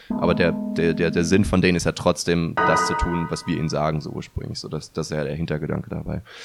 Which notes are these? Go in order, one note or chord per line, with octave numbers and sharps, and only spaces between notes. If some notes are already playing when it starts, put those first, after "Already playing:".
G#3 A3 B3
A#5 B5 D#6 F#6 B6